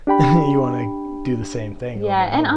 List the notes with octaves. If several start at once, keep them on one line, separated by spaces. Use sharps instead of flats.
D4 G4 G5 B5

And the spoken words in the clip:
you want to do the same thing. Yeah, and over.